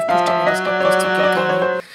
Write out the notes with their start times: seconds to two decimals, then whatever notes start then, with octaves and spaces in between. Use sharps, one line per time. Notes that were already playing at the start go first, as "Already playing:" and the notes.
Already playing: E5
0.09 F3 F5
0.28 E5
0.47 F#3 D#5
0.66 D5
0.80 C#5
0.85 D5
1.04 D5
1.19 D#5
1.23 D5
1.37 C5
1.49 C#5
1.62 C5